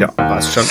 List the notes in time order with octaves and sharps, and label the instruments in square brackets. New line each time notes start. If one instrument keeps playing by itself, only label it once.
[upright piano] D#2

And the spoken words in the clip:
Ja, passt schon.